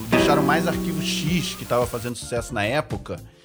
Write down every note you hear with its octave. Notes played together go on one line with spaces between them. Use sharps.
F#3 B3 E4 G4 D#5